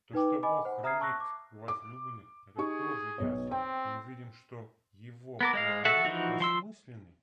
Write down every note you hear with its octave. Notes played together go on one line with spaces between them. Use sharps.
D#4 B4 G5 D6
D#5 G#5 B5 D6
C5 F#5
E5 A#5 D#6 F6 G#6 C7
A5 C#6 E6 F#6 A#6
D6
D6
D#4 G4 G#4 C#6
B1 B2 C#5
C4 G5
B3 A#4 D6
G#3 D#5 F5
F#4 A4 E5 F#5
E3 F3 D#4 F#4
F3 C6 E6